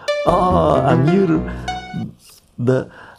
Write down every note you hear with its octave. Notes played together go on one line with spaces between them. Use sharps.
D5
G1
E2
C3
E3
F4
B1
F#5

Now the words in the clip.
Ah amir. The